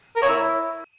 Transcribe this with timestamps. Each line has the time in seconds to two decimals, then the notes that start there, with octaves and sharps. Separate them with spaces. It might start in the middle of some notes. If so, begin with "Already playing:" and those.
0.16 A#4
0.23 C#5
0.29 E4